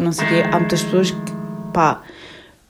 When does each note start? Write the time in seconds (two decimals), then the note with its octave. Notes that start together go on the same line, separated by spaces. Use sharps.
0.18 D#3 F3 G#3 A3 E4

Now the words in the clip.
não sei o quê. Há muitas pessoas que, pá,